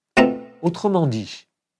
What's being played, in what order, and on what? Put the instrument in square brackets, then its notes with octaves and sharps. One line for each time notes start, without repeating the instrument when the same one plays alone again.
[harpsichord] B2 A3 C4 F4 E5 A#5